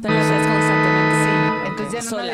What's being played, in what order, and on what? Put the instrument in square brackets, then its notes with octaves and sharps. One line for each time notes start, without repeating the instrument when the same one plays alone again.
[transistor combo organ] D#3 A3 B4 D#6